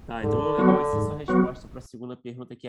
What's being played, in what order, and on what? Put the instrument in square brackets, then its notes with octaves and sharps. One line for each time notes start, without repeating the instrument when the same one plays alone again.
[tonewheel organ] G#2 [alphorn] D3
[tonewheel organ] F#3 B3 F#4
G#2
F#3 B3 F#4